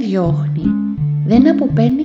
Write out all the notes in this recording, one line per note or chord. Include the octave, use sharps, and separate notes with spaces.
D3
G#3 C#4
D3
G#3 C#4
D3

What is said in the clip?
διώχνει, δεν αποπέρνει